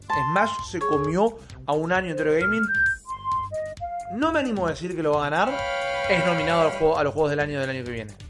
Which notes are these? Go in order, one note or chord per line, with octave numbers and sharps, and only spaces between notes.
A5 C6
G#4 C#5
C5
F6
G6
C6
D#5
F5
B4 C#5 F5 G5 B5 F6